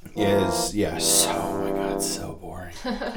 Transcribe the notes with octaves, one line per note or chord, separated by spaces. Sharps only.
E3 F3 A#3
E2 G2